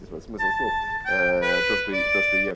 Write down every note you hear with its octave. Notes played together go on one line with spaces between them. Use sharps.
A5
G5
B4
D5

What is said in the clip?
вот смысл слов, э, то, что, то, что я